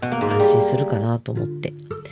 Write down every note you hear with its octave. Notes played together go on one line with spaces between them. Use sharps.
B2
A#3
G#2
A#3
G3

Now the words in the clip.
安心するかなと思って。